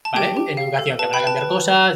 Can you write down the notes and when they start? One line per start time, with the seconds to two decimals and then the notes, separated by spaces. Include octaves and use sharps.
0.05 A5
0.16 G4 G5
0.37 G4
0.57 F5
0.79 A4
0.99 B4 A5
1.13 G5 B5
1.20 B4
1.27 A5
1.41 B4